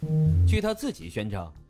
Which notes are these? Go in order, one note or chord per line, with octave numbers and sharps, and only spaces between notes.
D#3
F2